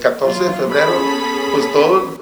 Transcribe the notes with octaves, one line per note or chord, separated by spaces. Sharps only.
F#3 F4
B3 C#4 G#4 A4 B5